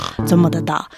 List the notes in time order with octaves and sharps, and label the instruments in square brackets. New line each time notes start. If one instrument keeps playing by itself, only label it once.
[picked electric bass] A2 D3